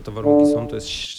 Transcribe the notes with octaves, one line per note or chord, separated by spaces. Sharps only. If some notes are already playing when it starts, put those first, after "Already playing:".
D3